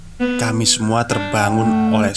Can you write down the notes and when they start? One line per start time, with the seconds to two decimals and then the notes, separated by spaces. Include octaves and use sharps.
0.20 B3
1.10 D4
1.53 A3